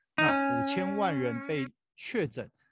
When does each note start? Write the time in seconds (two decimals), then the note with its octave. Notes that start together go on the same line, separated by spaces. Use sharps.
0.18 D#4
0.28 C#4